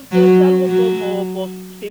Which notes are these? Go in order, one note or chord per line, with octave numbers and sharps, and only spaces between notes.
F#3
F#3